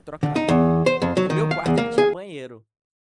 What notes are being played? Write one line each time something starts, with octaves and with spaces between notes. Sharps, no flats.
D3
D#4
E2
C5
F2
F#3
D#3
F5
E2
A#3
G#4